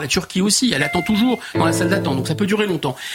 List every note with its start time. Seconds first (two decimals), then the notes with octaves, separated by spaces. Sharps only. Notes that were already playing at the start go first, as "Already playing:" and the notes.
0.81 F5
1.55 F2 A2 E4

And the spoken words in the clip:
La Turquie aussi, elle attend toujours dans la salle d'attente, donc ça peut durer longtemps.